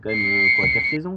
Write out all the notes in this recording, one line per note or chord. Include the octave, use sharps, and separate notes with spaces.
C7 C#7